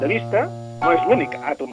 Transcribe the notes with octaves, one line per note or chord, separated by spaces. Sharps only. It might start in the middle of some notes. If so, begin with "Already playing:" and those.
Already playing: A#2
B2 F#5 A5 C#6 F6
B2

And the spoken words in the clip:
de vista, no és l'únic àtom